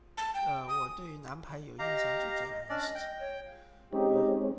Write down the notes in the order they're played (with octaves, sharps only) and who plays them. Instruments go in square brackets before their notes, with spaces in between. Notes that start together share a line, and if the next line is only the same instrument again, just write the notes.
[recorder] A5
G5
D#6
[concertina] G4 F5 A#5 [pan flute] D#5
[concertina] C#4 D4 D5
G5
[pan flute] C#5
[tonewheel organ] G#3 C4 C#4 [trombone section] D#4 G4